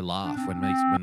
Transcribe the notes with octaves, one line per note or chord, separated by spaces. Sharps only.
D4
C4
C4